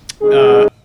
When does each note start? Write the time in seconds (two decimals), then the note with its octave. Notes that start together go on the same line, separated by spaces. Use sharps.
0.21 D3 G3 C4 D#4 G#4